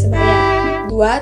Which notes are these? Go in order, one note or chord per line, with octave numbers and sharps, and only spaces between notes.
E4 G4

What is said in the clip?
sebaya. Dua,